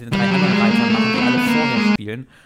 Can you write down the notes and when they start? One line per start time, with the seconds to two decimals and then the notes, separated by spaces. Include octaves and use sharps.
0.13 G3
0.31 F#3
0.42 G3
0.51 G#3
0.70 A#3
0.90 A3
1.14 C4
1.18 B3
1.37 B3
1.47 A#3
1.76 G#3